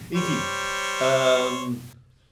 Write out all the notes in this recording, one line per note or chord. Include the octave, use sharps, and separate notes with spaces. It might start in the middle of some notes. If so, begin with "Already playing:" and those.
G3 C5 C#5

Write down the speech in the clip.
Enfim, ahn,